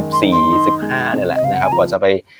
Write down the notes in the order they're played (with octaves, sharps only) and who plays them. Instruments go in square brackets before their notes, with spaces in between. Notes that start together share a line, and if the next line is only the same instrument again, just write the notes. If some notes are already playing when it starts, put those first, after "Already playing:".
Already playing: [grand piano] F#2 D#3 G#3
[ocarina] C6
[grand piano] D#4
[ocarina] C6
[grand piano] D#4
G#3
C3
[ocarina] D#5
[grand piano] C#2 [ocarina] F5
[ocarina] F#5
G#5
[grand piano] F3 [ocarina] A#5